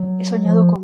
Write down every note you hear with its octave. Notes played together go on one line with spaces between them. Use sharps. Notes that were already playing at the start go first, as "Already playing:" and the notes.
Already playing: F#3
F3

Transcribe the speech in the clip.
he soñado con